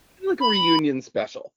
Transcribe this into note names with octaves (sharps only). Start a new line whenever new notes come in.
B5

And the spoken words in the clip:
like a reunion special.